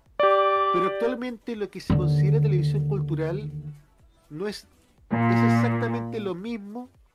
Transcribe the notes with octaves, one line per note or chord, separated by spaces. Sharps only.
G4 D5 D6
D#2 D3
A#2